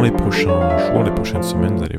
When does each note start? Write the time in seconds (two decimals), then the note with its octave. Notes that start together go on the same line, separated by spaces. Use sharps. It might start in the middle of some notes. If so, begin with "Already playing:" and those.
Already playing: G2 F3 G4 A4
0.14 F3
0.34 G2 A4
0.49 C#5
0.55 F3
0.61 F5
0.70 E5
0.75 G2 D5
0.85 E5
0.96 F3
1.15 A2
1.35 F3
1.56 A2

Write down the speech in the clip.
les prochains jours, les prochaines semaines, vous allez